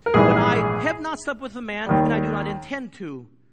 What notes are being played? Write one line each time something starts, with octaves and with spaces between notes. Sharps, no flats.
A#4
A#1 G#2 E3 G3 G#4
D#2 D#3 G3